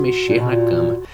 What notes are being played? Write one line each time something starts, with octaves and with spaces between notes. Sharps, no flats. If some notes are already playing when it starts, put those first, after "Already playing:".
Already playing: F#4
A#2
B2
A#2